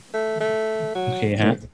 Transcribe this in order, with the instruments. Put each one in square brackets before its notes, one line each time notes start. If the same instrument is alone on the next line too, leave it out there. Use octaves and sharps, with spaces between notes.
[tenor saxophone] A3
A3
F#3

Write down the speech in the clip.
โอเคฮะ